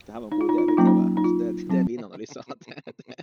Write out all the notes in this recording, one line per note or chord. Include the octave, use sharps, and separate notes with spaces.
D#4
F4
D#4
F4
D#4
F#3 A#3 C#4 F4
D#4
D#4
F4
F#3 C4